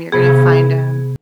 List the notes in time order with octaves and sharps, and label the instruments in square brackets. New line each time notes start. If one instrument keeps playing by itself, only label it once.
[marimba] C3 B3 G#4